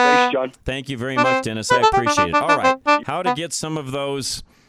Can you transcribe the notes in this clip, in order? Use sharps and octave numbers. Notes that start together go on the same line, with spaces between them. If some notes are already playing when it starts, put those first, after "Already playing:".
Already playing: B3
D4
C4
B4
A4
G4
D4
D4
D4
D4
C4
D4
B3